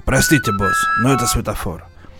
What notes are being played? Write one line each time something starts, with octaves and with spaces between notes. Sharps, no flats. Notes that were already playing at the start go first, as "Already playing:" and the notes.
F#6
E6
E6 G#6
F#5 C#6 E6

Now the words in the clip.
Простите, босс, но это светофор».